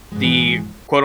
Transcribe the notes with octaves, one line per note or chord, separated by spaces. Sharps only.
G#2 B2 E3 F3 G#3